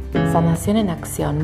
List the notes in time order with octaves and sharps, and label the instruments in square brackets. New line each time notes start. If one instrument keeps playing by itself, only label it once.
[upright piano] C#3 E3